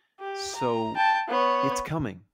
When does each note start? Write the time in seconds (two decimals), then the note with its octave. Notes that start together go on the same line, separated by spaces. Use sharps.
0.20 G4
0.55 A#5
0.96 G5 A5
1.29 B3 C#5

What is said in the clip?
So it's coming.